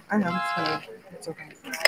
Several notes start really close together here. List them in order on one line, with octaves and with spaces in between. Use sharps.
F5 C6 E6 G#5